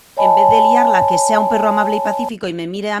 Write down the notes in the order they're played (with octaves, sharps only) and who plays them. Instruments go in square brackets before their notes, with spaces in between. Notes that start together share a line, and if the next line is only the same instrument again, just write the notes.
[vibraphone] C#5 D#5 G#5 A5 B5